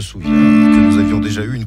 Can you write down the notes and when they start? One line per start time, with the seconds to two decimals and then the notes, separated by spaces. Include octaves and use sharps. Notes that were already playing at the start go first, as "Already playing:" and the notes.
0.24 A3 D4